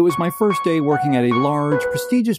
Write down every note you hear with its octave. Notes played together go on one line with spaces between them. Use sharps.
C#6
C#6
F#5
C#6
B4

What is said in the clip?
was my first day working at a large, prestigious